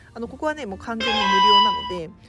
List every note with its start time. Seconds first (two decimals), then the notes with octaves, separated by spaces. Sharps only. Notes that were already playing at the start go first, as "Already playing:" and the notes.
1.01 C5
1.08 G#5
1.14 C5
1.21 B5